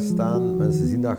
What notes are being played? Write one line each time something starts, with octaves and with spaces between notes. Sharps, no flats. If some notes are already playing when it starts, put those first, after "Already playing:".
Already playing: G#3
F3
F#4
D#3
B3